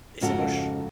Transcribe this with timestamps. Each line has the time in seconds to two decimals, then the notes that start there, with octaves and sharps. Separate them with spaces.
0.21 F2 G#2 C#3 F4 F#4 A4